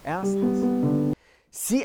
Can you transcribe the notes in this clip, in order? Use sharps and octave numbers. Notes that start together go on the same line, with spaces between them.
G3
B3
B3
D3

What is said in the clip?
Erstens, sie